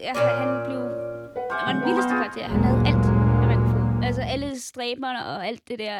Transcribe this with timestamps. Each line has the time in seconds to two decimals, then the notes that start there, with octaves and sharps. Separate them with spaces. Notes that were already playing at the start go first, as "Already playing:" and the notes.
0.14 A#2 G#3 C#4 D5
1.36 B4 F#5
1.50 C5 E5 F#5 G#5 D6 F6
1.66 D3 F#3 G#3 A3
1.81 B3 B4 G5 A#5
1.96 C5 D#5 F5
2.09 F4 F#4 G#4
2.48 G1 D2 A#2 F#3 G#3 A#3